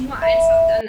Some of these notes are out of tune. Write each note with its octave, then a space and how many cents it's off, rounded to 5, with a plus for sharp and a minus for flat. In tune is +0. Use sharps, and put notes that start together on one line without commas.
E5 +0 B5 -20